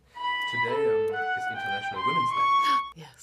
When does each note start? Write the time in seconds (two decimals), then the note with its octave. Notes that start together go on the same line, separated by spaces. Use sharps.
0.17 B5
0.70 A4
1.12 F#5
1.56 G5
1.96 C6
2.31 C#6